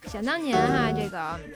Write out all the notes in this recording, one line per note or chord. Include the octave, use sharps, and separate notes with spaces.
D#2 F#3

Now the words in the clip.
想当年哈，这个